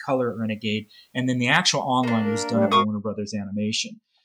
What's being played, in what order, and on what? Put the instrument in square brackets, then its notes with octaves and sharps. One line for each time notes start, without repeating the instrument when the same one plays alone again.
[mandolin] A#3 D4
[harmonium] A#4
G3
[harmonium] B2 A#4 [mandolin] F5 C#6 D#6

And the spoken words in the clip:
color at Renegade, and then the actual online was done at Warner Brothers Animation.